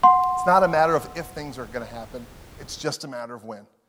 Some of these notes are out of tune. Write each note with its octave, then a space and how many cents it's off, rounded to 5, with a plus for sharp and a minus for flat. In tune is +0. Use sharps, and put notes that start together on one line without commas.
F#5 -15 C6 +0